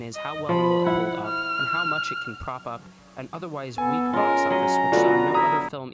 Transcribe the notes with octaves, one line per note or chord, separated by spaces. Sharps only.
D#5
F3 B5
E4 F#5
F6
B3 A4 G#5
G#3 C#4 F4 A#4
F#3 D#5 A#5
D3 B3 F4 F#4 D5
E4 A#5 D#6